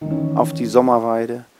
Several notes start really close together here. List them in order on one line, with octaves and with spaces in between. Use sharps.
D#3 E3 C#4